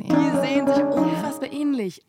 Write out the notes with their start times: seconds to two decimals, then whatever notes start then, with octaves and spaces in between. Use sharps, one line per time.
0.10 D#4
0.14 D4
0.34 C#4
0.55 C#4
0.67 C#4
0.76 D4
0.97 D#4